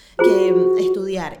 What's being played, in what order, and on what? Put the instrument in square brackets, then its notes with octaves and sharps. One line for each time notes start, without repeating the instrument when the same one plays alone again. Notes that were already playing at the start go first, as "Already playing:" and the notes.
[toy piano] F4 G#4 C5 [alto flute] F#4